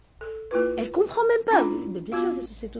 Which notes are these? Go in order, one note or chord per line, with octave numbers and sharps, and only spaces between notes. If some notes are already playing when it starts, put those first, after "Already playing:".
A4
A#3 E4 F4 B4
C#4 D4 E4 F4 A#5
B3 F4 F#4 F5